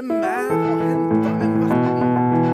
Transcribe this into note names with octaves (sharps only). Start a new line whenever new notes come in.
E4
F#4
G#4
E3 A4
E3
E3
E3
A2
E3
A2
E3
B2
B2
B2
B2
E3